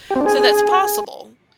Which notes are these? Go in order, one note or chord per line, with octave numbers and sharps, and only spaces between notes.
G4
C4
D4
G#4